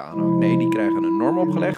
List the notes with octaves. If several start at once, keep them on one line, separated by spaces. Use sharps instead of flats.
C3 F3 G#3 E4
D3 F#3 D#4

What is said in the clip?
aanhangen. Nee, die krijgen een norm opgelegd.